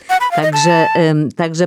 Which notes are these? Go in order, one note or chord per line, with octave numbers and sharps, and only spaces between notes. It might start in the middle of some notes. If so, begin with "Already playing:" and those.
F#5
B5
F5
D#5
A5